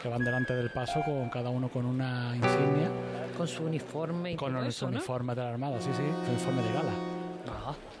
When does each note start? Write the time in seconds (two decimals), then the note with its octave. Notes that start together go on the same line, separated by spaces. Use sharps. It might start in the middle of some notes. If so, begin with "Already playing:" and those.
0.20 G#6
0.45 G6
0.88 F5 G5
2.42 B2 F#3 G4
5.71 F3 D#4 F#4